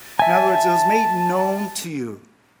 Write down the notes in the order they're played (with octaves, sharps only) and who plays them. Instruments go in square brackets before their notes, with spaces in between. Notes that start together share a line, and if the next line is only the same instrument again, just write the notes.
[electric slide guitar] E5 G#5 [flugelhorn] A5